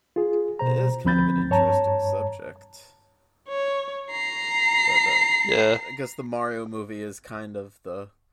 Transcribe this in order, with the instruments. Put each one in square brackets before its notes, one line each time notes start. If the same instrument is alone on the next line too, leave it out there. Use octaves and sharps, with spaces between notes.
[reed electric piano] F4 G#4
B2 C5 A#5
D2 F3 C4 B5 G6 A6
G2 C#5 A5 A#5
[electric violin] C#5
A#5 C7